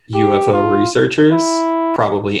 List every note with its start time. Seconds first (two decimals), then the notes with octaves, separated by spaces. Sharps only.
0.14 G4
0.53 F4
1.33 E4